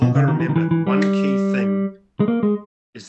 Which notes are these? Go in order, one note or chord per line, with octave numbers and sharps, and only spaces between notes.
B2
C#3
D#3
E3
D#3
E3
E3
G3
G#3
A#3
G#3